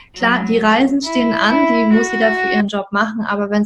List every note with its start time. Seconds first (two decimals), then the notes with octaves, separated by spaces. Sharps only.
0.16 F#3
1.05 E4
1.48 E4
1.93 F#4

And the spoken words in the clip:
Klar, die Reisen stehen an, die muss sie da für ihren Job machen, aber wenn